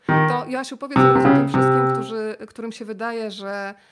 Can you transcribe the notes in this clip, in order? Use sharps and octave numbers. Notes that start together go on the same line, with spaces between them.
D#3
C3
C3
C#3
C3